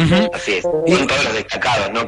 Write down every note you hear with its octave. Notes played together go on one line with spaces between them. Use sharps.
F3
F3
D#3
E3
F#3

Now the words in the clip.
así es. Y- Son todos los destacados ¿no?